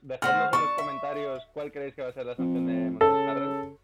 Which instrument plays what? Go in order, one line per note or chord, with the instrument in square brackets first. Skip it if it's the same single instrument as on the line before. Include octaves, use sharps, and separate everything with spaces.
[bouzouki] A3 F#4 C5 [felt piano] F6
[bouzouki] D4 A5 [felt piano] C#6
[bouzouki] E5
[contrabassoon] F2
[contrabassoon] C#3 [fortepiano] A4